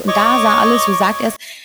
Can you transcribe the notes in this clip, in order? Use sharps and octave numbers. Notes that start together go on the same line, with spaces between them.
C#5 D#5 C#6 D6